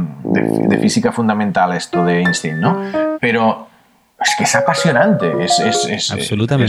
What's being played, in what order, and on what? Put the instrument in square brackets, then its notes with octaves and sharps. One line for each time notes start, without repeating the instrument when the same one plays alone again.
[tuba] A1
[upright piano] F4
A6
G3
D#4
[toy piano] G#5
C5
C#5
D#6
B4
D5
D6
F4
F5
B4
G#4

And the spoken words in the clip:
de, de física fundamental esto de Einstein, ¿no? Pero es que es apasionante, es, es, es, Absolutamente.